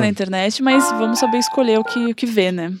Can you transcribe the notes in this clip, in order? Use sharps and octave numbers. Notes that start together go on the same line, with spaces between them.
D4 F4
G5 A5
A#4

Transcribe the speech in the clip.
tá na internet, mas vamos saber escolher o que, o que vê, né?